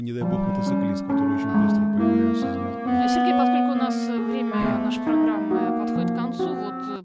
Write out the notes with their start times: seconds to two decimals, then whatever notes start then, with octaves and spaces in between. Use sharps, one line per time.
0.21 F3 G3
0.67 C#4
1.10 A3 C#4
1.54 G#3
1.98 A#3 E4
2.42 A#3 C4
2.86 B3 C4
3.30 C#5
3.75 A#3 B3
4.18 G#4
4.52 G#3
4.63 A3 B3
5.07 D#4
5.51 A#3 F#4
5.96 F3
6.39 C4 F#4